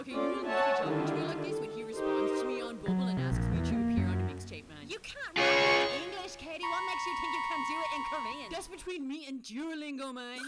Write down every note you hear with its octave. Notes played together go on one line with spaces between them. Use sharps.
C4 C#4 F4 A4 D5
C#5 E5 F#5 G#5 A5
D3 D#3 G3 D4 E4 F4
A4
D#4 G4 A#4 C5
F#3
C3
A#1
E2
A#3
F#2
F4 G#4 C#5 C#6
A#5 B5 C#6